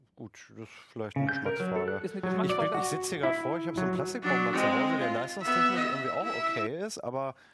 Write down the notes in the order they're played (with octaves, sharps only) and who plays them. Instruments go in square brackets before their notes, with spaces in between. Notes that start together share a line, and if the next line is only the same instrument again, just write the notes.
[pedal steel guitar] C#3
G6
A#4
F#3
A4
F#6
[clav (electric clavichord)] F#3
D5
F#4
E4
F#3
[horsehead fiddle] F#3 D4
G#3 C4
F4
B3 E5
E5
E4 E5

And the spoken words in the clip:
gut, das ist vielleicht eine Geschmacksfrage. Ist eine Ich, Geschmacksfrage. bin- ich sitze hier gerade vor, ich habe so einen Plastikbomber zu Hause, der leistungstechnisch irgendwie auch okay ist, aber